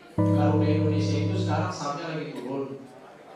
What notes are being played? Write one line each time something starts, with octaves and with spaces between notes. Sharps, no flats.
G#2 F3 D#4 B4 D5 B5